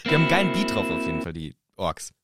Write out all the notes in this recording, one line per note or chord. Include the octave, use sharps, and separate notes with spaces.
A#3 C4 E4 F#4